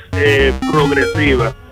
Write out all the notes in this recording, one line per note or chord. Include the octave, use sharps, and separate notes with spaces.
F#2
A2
C2
C4
D#3
C#4
A#4
G#2
C#2
C3